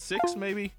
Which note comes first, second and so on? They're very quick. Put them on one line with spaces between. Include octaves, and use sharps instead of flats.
A5 F5 F4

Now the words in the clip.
Six maybe?